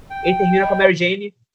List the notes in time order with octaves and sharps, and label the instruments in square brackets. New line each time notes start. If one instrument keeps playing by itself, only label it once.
[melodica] G5
[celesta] D#5 B5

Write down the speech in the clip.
ele termina com a Mary Jane